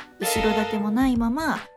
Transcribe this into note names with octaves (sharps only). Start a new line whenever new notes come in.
A4 A#4 D#5 F5 A5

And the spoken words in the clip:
後ろ盾もないまま